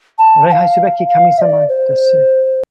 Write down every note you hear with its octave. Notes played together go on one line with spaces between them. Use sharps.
A5
A5
F5
F5
E5
D5
C5